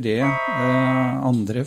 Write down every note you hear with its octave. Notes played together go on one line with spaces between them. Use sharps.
C5 D#5 E5 A#5 B5 C#6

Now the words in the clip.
det eh, andre